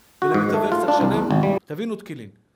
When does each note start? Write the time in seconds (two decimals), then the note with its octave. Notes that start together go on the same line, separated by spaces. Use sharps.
0.22 F#4
0.34 G#2
0.54 A3
0.72 F4
0.88 D4
1.01 C2
1.14 E2
1.31 G#1
1.43 G3